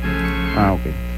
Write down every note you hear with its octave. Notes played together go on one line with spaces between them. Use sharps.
C#3 F3 A3 G#5
C#6
C6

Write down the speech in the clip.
Ah, ok.